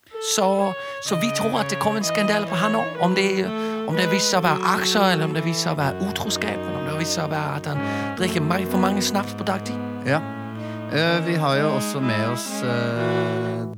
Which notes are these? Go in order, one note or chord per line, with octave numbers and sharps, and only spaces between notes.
A4
C#5
C#3 D#5
C#5
E3 D#5
C#5
F#3 B4
A3 A4
G#3 B4
F#3 A4
E3
F#2 F#4
D#4
G#2 C#4
F#2 A3
B3
G#2
B3
A2 C#4
D#4
D#3 C#4
G#3 D#4
G#3 E4
G#3 C#4
E3 F#4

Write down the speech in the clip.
Så, så vi tror at det kommer en skandale på han òg. Om, det- om det viser seg å være aksjer, eller om det viser seg å være utroskap, eller om det viser seg å være at han drikker for mange snaps på dagtid. Ja. Eh, vi har jo også med oss eh,